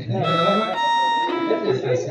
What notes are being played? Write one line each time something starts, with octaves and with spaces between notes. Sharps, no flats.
E5
A#5
E4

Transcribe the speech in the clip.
Gimana Pak? Makasih.